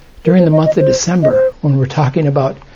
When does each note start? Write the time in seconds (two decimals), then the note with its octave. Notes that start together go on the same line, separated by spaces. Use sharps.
0.26 A#4
0.39 C5
0.52 D#5
0.66 D#5
0.79 C5
1.23 D#5
1.31 C5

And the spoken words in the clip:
during the month of December when we're talking about